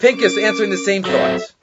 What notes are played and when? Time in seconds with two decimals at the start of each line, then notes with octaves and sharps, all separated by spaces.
0.13 C#4 A#4 D6
1.05 F#3 C4 A4 E5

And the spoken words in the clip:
Pincus answering the same thought